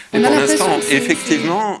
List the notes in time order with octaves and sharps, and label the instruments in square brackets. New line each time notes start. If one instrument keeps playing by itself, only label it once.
[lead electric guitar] A3 B3 [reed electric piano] G#4
[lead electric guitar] G3 C4